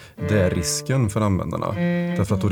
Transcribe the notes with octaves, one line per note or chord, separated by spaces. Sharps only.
D3
F3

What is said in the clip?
det är risken för användarna. Därför att då mm.